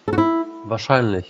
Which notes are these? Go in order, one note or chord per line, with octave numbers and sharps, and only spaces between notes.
A4
F#4
E4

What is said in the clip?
Wahrscheinlich.